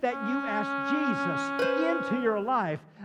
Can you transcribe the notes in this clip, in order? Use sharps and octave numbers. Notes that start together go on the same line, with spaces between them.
C#4
B4 C5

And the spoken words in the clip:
that you ask Jesus into your life,